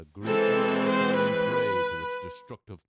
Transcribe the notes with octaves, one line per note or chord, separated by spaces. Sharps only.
E3 G#3 C4 A4
C5
B4